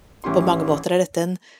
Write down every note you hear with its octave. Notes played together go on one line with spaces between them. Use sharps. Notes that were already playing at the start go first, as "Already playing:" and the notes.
A1 E3 C#4 G4 C6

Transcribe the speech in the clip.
På mange måter er dette en